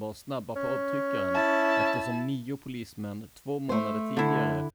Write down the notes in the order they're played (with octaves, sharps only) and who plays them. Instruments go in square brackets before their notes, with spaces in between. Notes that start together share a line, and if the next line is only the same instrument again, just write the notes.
[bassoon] C#4
[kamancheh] E4 A5
[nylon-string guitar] A3 C5
[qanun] D3 E4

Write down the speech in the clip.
var snabba på avtryckaren eftersom nio polismän två månader tidigare